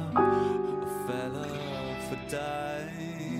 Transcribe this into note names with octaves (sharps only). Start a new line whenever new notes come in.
F#4 G4 G#5 D#6